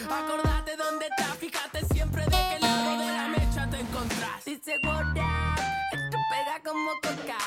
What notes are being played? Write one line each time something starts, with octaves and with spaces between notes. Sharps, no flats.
D#4
D#5
G5
F#4
A#3
F7
F#6
D6
G5
A6
A5
C6
F5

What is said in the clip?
Acordate dónde estás, fíjate siempre de qué lado de la mecha te encontrás. Dice what up, esto pega como coca.